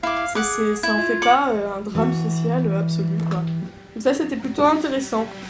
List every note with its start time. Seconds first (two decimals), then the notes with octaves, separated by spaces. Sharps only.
0.03 E4 F5 D6
0.35 G#4 F#5 D6
0.83 E4 G#6
0.98 F4
1.22 D6 C#7 F#7
1.95 E3 F#4